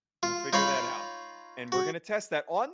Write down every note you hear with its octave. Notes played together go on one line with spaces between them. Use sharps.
F4
D#4 F4 C#5 F5 B5
F#4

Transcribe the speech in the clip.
We'll figure that out, and we're gonna test that on.